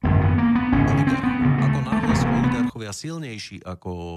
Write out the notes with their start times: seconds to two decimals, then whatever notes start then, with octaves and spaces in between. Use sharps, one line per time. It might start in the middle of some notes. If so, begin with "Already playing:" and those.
0.03 G#1 F#2 D3 B3
0.21 B3
0.38 A#3
0.55 B3
0.72 G#1 F#2 C#3 C#4
0.90 C#4
1.07 C4
1.23 B3
1.41 D2 C#3
1.58 A3
1.92 A3
2.03 A#3
2.09 E1 D2 C3 A3
2.21 B3
2.26 A#3
2.44 B3